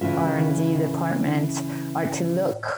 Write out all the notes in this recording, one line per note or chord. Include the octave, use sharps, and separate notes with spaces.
C#3 E3 C#4 F4 E5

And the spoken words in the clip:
R&D department are to look